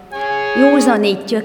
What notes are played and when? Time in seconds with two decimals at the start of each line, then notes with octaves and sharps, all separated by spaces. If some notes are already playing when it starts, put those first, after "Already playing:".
0.13 G#4 C#5 G#5